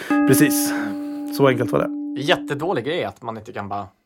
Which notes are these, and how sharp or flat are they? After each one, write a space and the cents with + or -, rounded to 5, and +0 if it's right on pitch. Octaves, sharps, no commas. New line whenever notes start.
D4 -10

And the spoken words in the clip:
Precis. Så enkelt var det. Jättedålig grej att man inte kan bara...